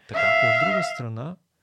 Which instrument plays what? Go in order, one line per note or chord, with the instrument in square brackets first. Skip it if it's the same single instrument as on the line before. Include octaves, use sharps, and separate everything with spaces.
[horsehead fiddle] E5 F5